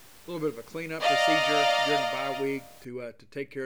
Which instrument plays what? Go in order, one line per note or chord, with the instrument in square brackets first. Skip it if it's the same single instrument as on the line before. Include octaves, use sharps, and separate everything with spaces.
[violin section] D5 D#5 F5 A#5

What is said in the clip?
little bit of a cleanup procedure during the bye week to uh, to take care